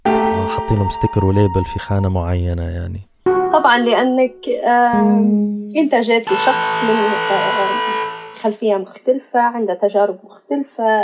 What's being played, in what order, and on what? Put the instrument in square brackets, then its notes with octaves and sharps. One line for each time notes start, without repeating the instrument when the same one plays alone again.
[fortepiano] A3 G4 [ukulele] G5 [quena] A#5
[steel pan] F#4
[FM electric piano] G#3
[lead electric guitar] A4 B4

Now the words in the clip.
آه حاطين لهم ستيكر وليبل في خانة معينة يعني. طبعا لأنك آه أنت جات لشخص من خلفية مختلفة عنده تجارب مختلفة